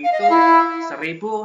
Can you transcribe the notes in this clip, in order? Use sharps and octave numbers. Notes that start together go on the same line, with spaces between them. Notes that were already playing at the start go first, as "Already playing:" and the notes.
F5
D#5
F5
E4